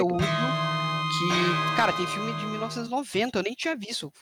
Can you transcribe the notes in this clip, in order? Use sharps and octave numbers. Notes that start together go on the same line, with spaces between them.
A#2 D#3 E3 E5 C6 D#6
D#2 A#2 E4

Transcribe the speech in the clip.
conteúdo que, cara, tem filme de 1990, eu nem tinha visto.